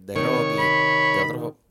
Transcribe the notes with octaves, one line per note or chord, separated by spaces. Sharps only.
C3 D#3 C#5
B5